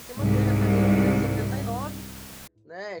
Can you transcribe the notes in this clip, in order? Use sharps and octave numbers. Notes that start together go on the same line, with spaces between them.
C2 G#2